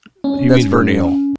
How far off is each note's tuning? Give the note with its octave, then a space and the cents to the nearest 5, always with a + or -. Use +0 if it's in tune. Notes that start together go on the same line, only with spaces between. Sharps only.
C#4 +15